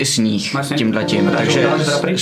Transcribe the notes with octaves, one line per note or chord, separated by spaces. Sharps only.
D#3 F3 D4 F4 A#4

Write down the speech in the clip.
i sníh A dáš ho- takže